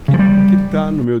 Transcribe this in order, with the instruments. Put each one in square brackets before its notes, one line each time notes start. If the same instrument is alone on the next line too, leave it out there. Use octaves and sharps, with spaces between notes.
[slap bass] C#3
F3
G3